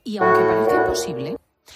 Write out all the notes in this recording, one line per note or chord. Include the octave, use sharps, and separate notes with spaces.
A2 F#4
A#2 F#4
A2
A#2